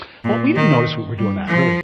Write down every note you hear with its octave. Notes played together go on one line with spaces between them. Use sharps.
A#2
D#3
G3
F3